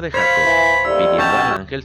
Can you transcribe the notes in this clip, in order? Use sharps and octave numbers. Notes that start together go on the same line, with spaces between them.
C5 C#5 F5 B5 G#6 F7
E3
D#2 A2 G3 E6
B1 C#4 F#4 G4 A5 C#6 G6 F7